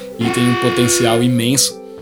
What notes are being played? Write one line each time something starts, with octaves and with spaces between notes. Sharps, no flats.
F4 F#5